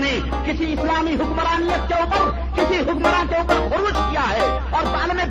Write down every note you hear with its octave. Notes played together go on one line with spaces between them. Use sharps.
F3 A#3 D4 G#4 D5
C4 F4 A#4 D#5
G3 A#3 F4 C5
F3 A#3 D4 G4
D4 F4 A#4 D5
F3 A#3 D#4 A#4 D#5
G#3 D4 F4 G#4 D#5
D#3 A#3 F4 A#4 D#5
G#3 D#4 G4
C4 G4 C5 D#5
F3 C4 G4